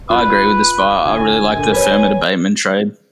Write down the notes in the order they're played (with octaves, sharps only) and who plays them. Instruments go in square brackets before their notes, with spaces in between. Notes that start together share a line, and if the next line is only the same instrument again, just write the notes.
[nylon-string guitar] F4 [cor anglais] B4
[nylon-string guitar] D3 F4 [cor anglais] G#5
[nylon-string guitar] A#2 D3
B4 C#5